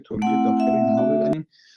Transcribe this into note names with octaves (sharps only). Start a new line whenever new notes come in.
A3 C4 E4 F#5
E5
A3 D4 F#4